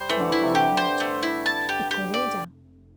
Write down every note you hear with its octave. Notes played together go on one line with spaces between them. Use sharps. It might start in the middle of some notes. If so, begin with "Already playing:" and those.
Already playing: G3 C5
E3 A3
D3
E3 E4
C3
D3 G4
C5
A3
E4
A5
G4
G4
D5